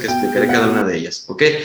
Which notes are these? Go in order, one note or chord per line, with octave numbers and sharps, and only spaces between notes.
B2 G5
B2
F#5
B2